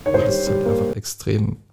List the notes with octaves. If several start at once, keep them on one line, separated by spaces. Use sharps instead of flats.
D#3 C#5
C5
G3 C#5
G3
A#3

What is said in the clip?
Also das ist halt einfach extrem